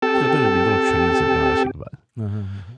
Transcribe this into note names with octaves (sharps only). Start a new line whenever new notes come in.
C4 G4 A4 G5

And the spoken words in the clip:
这个对人民众权益是很大的侵犯，嗯